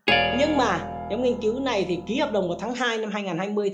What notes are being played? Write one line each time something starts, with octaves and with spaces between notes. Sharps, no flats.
E1 G#4 C#5 D5 F5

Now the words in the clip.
Nhưng mà nhóm nghiên cứu này thì ký hợp đồng vào tháng 2 năm 2020